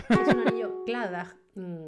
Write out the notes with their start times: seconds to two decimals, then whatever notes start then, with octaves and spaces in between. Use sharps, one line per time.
0.15 F#4 G#4